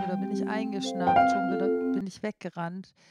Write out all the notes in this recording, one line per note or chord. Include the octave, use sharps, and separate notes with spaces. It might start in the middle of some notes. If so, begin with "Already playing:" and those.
Already playing: G3 G5
C4 G4
C4
A4 C5 F5
G5
C4 F5
F4 A4
C4